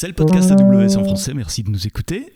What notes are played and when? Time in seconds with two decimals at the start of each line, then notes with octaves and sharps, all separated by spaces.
0.19 D#3
0.30 F#3
0.40 F#3
0.50 G3